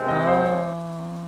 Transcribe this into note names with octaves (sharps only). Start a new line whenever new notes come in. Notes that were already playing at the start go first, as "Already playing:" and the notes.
Already playing: C3 D#3 G#3 C4
D#5
C5
C#5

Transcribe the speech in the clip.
Oh.